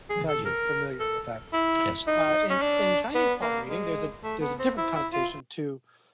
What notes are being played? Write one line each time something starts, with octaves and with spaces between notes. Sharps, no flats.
G#4
A4
A#4
A4
E4
D#4
C#4
D4
B3
A#3
G#3
A3
B3
C4
E4
E4
F4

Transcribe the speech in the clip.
Glad you're Yes. familiar with that. Yes. Uh, yes. in in Chinese palm reading, there's a there's a different connotation to